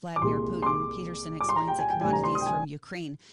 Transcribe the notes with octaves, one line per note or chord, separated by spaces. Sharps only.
D6
C2 A#2 G#3 C6
C6
D6
D6
C6
A#5
G5
G#5
G5
D2 C3 G3 G#5
A#5
C6
D#6
G5
G#5